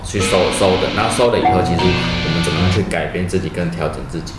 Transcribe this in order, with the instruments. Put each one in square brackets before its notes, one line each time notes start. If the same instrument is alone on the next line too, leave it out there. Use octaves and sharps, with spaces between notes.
[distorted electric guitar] B2 D3 [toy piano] A#4
[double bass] F2 B2 [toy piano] E4 F#5 G#5
[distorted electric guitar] D#3 D4 [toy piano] A#5
[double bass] F#2 F3